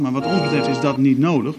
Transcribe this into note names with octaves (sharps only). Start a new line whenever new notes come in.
E2 A#2 G#4 A#4 F6